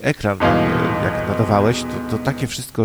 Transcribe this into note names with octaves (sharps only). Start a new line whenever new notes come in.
D#1 G#2 B2 E3 F5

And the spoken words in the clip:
ekran tam, e, jak nadawałeś, to, to takie wszystko